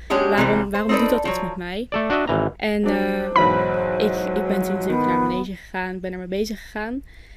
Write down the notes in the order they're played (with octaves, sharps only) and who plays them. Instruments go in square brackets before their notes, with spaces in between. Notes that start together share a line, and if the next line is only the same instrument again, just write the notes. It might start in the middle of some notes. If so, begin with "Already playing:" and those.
[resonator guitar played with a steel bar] F#3 G#3 C#4 D4 G4
C3 E3 G3 A#3 C4
C5
C4 D#4 A4 B4 D5
F3 F#3
[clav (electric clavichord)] A3 A4 D5
D4 F#4 D#5 E5
G#1 E3 A#5
[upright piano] F#3 D4 [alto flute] C5
[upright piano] B1 G#2 E3 [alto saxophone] F#3 [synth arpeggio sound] B5
[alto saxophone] D#3 [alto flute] B3